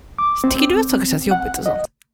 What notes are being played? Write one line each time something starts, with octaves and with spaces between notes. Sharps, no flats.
D6
C4
F#5
D#5